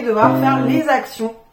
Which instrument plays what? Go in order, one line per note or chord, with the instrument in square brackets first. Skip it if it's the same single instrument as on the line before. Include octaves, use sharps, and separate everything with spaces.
[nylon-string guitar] C3 C4 D#4 F#4 E5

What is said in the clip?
devoir faire les actions